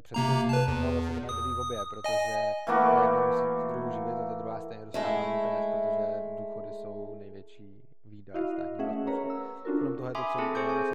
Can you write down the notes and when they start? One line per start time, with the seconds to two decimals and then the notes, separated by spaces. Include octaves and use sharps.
0.14 C3 A#3 A#5
0.49 B4 A5
0.68 E2
1.29 D#6
2.04 D#5 G#5
2.67 E3 A3 A#3 F#4
4.94 G#3 A3 E4
8.34 E4 F#4 D#5 F5
8.79 A3 C#4 G#4 E5 F#5
9.07 C#4 A#4 B4 C#5 A#5
9.30 E6
9.65 C#4 D4 F4 F#4 A4 A#4
10.15 E5 G#5 B5 C6 D6 D#6
10.38 C4 G#4 A4 A5
10.55 G#4 C5 G#5 C#6 G6
10.69 G#5